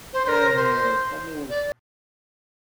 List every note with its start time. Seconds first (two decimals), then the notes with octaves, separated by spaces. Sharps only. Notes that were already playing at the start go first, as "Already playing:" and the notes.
0.13 C5
0.25 C5
0.28 A#4
0.56 C5
1.50 D5